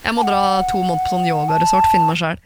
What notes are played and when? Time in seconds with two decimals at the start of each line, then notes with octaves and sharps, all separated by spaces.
0.17 A5
0.23 F#5
1.49 A5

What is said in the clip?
Jeg må dra to måneder på sånn yogaresort, finne meg sjæl.